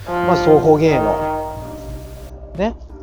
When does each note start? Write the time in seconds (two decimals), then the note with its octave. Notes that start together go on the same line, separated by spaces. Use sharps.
0.09 F3
0.88 D#3